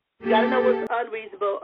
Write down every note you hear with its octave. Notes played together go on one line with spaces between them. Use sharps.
A#3 G4 A4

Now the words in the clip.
We gotta know what's unreasonable.